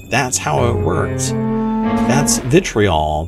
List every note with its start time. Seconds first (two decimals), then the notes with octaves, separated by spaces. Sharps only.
0.54 F#2 G#3
0.93 C3
1.29 A3
1.83 A2 A#3 C#4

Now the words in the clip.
That's how it works. That's vitriol.